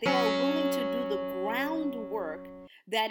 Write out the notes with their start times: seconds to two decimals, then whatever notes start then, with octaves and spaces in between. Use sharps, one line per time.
0.05 F#3 C#4